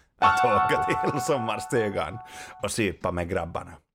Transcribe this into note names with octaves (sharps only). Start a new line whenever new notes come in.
F#5 A5 C#6 E6 F6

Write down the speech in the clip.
att åka till sommarstugan och sypa med grabbarna.